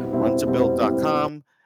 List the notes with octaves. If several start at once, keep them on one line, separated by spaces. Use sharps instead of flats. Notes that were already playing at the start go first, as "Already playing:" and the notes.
Already playing: B2 G3 C4 E4
B2 G3 C4 E4
B2 G3 C4 E4
B2 G3 C4 E4